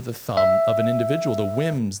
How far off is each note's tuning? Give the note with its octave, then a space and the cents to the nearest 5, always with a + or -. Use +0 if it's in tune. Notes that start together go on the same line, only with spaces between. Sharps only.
E5 +5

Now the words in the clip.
the thumb of an individual, the whims,